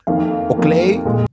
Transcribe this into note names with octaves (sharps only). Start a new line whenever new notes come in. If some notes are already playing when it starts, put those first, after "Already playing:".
F2 D#3 A#3 F5
F2 D#3 A#3
A#2 G#3